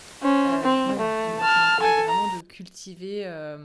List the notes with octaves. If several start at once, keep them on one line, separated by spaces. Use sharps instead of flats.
C#4 C5
C4
A3
A5 F6
A4 G#5
A#5